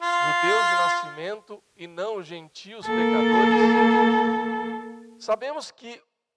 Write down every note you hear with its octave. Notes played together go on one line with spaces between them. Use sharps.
F4
A#3 A4